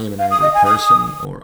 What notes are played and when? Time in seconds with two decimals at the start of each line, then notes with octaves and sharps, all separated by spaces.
0.19 F5
0.31 D#6
0.42 D#5
0.54 G#5
0.66 D#6